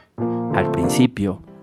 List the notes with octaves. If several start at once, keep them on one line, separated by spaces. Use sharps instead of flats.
A#2 F3 A#3
D3 F3 A3 C4
C3 F3 A#3 D4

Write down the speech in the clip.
Al principio,